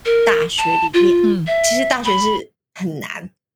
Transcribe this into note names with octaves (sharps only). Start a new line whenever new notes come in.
A#4
A5
F4
E5
B5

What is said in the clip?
大学里面，嗯，其实大学是很难，